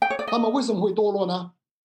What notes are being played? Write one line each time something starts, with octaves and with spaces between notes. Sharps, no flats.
G5
C#5
D5
D#5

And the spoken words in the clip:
他们为什么会堕落呢？